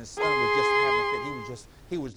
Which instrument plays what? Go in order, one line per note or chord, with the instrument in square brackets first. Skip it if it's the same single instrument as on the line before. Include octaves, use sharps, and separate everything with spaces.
[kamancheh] G#4 C6